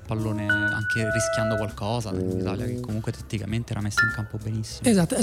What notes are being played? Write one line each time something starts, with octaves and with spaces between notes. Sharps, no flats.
D#4
F#6
E5
F#2
B2
F6 A6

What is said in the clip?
pallone anche rischiando qualcosa in Italia che comunque tatticamente era messa in campo benissimo. Esatto, è